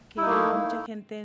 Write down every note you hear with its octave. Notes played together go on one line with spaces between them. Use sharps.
A3 A#3 D#4 E4